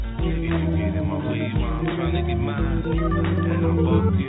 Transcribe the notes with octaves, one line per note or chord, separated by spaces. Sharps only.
E3 F#4
E2 E4
D#4
F#2 D#4
D3
G#2
D#3
E3 F4
D#2
G#2
E3
E3 A#4
D#5
F#2 D5
E3 D5
C5
F2 B4
A#4
G2 A4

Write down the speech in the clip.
Nigga, you get in my way while I'm trying to get mine, and I'll buck you,